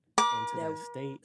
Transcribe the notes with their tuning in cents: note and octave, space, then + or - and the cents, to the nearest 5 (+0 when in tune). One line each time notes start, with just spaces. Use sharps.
A#4 +45 D6 +0